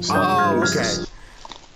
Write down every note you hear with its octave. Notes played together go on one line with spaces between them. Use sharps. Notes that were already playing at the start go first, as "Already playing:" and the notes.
Already playing: F3
G2
D#6 G6
G#3
F6 G#6
G2
F3 F6 G#6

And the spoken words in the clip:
So Oh, okay. just-